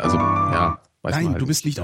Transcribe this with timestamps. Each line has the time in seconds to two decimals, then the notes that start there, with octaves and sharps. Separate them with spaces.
0.03 G2 E3 G3 B3 D4 D6
0.20 C#6
0.36 D6
0.53 C#6